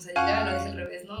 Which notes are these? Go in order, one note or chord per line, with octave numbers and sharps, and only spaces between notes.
F2 C#4 F5 F#5 C#6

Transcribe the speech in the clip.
se diga, lo dije al revés, ¿no?